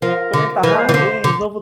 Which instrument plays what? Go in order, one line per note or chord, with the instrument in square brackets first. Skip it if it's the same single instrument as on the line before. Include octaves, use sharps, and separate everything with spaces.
[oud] F3 [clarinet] A#4
[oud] D3
[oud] E3 [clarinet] A#4
[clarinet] C5
[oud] E3
[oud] D3 [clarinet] C5
[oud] D3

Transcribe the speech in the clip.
comentar Ah. parabéns, novo